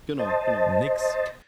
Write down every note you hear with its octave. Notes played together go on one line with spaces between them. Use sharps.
C5 D#5 A5